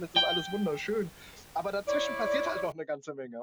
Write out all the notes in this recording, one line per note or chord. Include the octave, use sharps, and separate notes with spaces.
G5
E4 C#5 D5